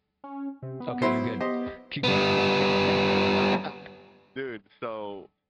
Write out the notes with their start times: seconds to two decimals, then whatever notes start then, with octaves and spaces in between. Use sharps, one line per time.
0.24 C#4
0.63 C3
0.80 B3
1.02 F#3 E4 C5
1.40 G4 C5 D#5
2.04 G3 B3